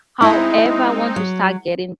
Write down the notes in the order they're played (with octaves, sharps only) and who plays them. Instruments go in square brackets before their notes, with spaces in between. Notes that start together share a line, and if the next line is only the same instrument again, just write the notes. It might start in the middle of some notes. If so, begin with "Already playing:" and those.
[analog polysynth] G#3 C4 D#4 [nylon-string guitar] E4
[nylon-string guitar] F#3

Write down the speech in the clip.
However, once you start getting